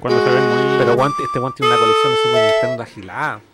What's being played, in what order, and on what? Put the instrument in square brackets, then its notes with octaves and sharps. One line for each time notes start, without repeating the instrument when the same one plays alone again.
[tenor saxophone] G#3 [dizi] F#4
[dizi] D6
[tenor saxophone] A4 [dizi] D#6
[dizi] E5